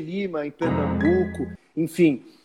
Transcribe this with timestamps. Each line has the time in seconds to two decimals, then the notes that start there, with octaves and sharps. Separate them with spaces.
0.62 C2 F2 C3 G#3 A#5
1.01 G#6 B6